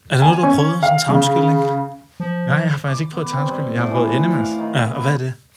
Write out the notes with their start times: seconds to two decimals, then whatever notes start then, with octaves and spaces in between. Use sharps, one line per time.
0.22 G#5
0.43 C#4
0.83 F5
1.09 C#3
2.20 F3
2.87 D6
3.12 B3
3.33 C4
3.46 G2
3.76 A2
3.91 E3
4.07 F#5
4.36 F5
4.59 D#3
4.85 B3